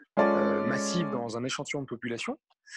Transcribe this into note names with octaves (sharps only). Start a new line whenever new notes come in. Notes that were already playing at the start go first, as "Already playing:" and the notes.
G#3 C#4 F4 A4 D5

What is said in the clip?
euh, massive dans un échantillon de population.